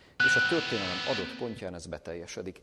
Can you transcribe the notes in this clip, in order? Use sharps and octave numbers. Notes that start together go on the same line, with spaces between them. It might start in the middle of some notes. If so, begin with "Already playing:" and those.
B3 C4 F#6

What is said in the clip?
és a történelem adott pontján ez beteljesedik.